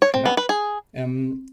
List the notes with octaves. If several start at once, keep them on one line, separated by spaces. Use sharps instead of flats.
C#5
C4
B3
B4
G#4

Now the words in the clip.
knapp. Ähm,